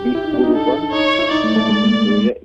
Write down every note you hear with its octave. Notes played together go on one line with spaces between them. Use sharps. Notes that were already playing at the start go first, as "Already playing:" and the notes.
Already playing: G4
E4
D#4
D4
D#4
A4
D#4 C#5
E4
D#4 D5
A3
A3
G#3
A#3
A3
G#3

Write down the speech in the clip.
bir gruba böyle